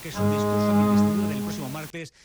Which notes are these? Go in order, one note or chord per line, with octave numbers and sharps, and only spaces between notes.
G#2 G#3